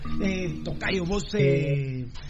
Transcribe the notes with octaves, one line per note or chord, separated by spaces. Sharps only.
D#2
C#3